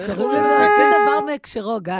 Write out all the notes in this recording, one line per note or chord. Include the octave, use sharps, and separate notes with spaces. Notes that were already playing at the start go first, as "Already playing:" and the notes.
G#4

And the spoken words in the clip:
קראו לזה הוציא כן. דבר מהקשרו, גיא.